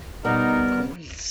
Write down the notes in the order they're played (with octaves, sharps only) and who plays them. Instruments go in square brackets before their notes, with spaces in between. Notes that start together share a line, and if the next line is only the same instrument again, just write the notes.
[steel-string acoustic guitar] B2 G3 B3 [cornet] D#4 [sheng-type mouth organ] A#4